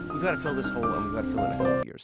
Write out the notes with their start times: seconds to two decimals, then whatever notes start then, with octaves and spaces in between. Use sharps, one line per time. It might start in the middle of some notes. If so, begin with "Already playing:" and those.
Already playing: G2 F3 D#4 F6
0.09 C4 D#6
0.27 C3 F6
0.46 G3 G6
0.64 D#4 F6
0.83 D2 D6
1.01 D3
1.19 C4
1.38 C2 F5
1.57 C3 C5
1.65 D5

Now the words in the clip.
We've got to fill this hole and we've got to fill it in a couple of years.